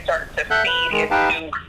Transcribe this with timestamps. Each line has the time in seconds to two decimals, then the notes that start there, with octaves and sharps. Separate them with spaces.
0.51 A4 E5 F#5 F#6 G6
0.67 B4
0.91 D#3 G#3
1.11 D#4 G4 B4 F5 G5 A5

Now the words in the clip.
start to feed into